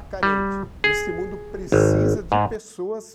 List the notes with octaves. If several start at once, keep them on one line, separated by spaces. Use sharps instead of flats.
G3
G#4
G#1
G#2